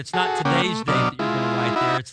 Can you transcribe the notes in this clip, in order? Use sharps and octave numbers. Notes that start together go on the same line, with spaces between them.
F#4 G#4 A4
C#3 A#3 C#4 F#5 G5 D6
A3
B2 F#3 D4 D5 D#5 F6
G#3 E4 F4
D#4 E4 F#4 E5 B5